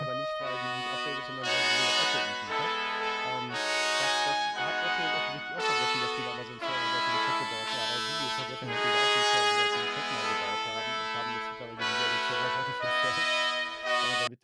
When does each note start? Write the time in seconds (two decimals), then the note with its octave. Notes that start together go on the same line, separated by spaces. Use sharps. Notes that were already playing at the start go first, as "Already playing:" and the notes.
Already playing: D#5
0.40 B3 F#4
0.92 D#5
1.43 G#3 B3 D#4 F#4 C#5
1.96 B4
2.47 G#3 B3 E4 A4
2.99 A4
3.50 G#3 D#4 F#4 C#5
4.02 G#5
4.54 G#3 B3 D#4 F#4 F#5
5.57 B3 F#4 A4
6.60 G#3 C#4 E4
7.12 A4
7.64 A3 E4
8.15 A4
8.67 G#3 D#4 F#4 G#4
9.70 G#3 B3 E4
10.22 A4
10.74 A3 E4
11.77 A3 C#4 F#4 B4
12.30 B4
12.81 B3 E4 D#5
13.84 B3 F#4 D#5